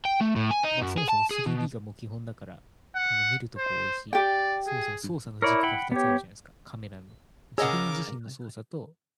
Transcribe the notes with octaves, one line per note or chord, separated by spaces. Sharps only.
G5
A3
A2
G#5
D#4
F#2
G#4
A5
G#4
B2
F#5
C5
G4 D5 G5
G#4
E4 A#4 C#5 D5
F#5 G5 B5
B3 G4 C#5
C#3 G#4 A#4 C#5 D#5 F#5 D6 E6